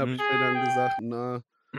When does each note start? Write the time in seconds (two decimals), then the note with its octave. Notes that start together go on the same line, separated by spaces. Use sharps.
0.19 G#4
0.55 G5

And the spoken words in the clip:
habe ich mir dann gesagt, na,